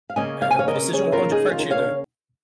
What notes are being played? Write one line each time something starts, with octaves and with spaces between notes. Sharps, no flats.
F5
C#3 A#3 C#4 D#5 G#5
F5
G#5
C#5 F5
A#4 D#5
G#4 C#5
F4 A#4
D#4 G#4
F4
C#5 F5